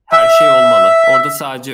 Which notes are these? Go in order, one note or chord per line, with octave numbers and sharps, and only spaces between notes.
E5